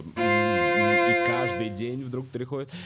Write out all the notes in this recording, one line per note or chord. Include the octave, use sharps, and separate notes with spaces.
F4 C5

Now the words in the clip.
м, м, и каждый день вдруг переходит,